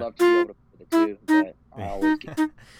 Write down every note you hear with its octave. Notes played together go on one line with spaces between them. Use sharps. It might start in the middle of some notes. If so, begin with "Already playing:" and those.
F4
E4
D#4
D#4
D#4